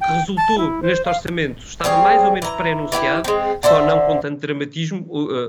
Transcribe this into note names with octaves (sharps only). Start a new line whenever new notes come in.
G5
A5
E4
C5
F5
G3 C4 G#4 C#5
E3 A#5
E3 E4 F#4 G4
G#3 C4
D3 D4 C5 E5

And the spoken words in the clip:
que resultou neste orçamento estava mais ou menos pré-anunciado, só não com tanto dramatismo, uh,